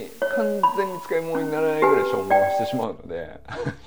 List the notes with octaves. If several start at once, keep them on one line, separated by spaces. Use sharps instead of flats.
C#5
B5
C#4
G4 B4 G#5
D5 G5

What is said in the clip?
完全に使い物にならないぐらい消耗してしまうので